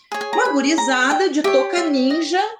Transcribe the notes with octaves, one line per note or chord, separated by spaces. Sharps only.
G#4 C#5
G#5
A#5
B5
A#5
G5
G4 C#5 E5
E5
D#5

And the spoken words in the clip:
Uma gurizada de toca ninja.